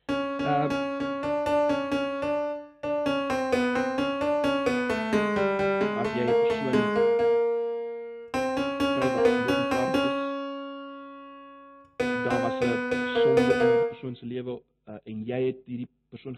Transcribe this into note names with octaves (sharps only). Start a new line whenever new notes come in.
C#4
C#4
C#4
C#4
D4
D4
C#4
C#4
D4
D4
C#4
C4
B3
C4
C#4
D4
C#4
B3
A3
G#3
G3
G3
G#3
A3
A#3
A3
G#3
A#3
A#3
C4
C#4
C#4
C4
A#3
B3
C#4
C4
C#4
B3
C4
B3
B3
A#3
B3
B3
A#3